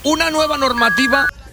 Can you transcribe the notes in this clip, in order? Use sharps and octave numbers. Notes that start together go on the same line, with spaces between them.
G7
D6
G#6
F#6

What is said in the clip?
Una nueva normativa